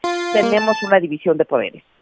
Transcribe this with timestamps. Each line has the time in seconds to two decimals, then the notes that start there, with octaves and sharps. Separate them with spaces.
0.04 F4
0.43 A#3
0.57 A5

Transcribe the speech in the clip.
tenemos una división de poderes.